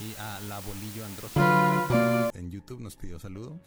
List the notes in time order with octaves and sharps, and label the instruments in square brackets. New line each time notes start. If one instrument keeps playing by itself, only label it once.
[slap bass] D3 F#3 [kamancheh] F4 B4
[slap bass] B2 A#3 [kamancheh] F4 D5